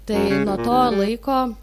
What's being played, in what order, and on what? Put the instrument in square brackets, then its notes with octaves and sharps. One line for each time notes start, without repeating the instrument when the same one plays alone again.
[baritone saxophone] F#2
C#3
D2
A#2
D#2
G3